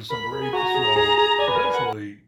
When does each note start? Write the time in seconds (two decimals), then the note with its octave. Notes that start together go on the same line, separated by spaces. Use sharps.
0.09 A#4 B5
0.32 G#4
0.41 G#5
0.53 F#4 A#5
0.74 G#4
0.96 G#4
1.18 G#4
1.39 D5 G#5
1.47 B4
1.55 A#4
1.64 B4
1.72 F#5